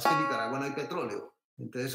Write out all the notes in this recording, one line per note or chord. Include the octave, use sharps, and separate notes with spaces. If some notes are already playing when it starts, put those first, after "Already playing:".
C#4